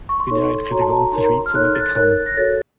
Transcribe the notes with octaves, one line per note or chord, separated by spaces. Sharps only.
C#6
C6
D#4 A4 C#5
F#4 A4 C#5 A#5
A5
A#5
D#4 A#4 C#5 C6
A#5
C6
F6
D#4 A4 C#5 F#6
F#6
A6
A6
D#4 A#4 C#5 F#6
A#6
F#4 A4 C#5 A6